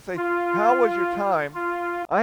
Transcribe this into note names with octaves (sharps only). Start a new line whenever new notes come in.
F4
F4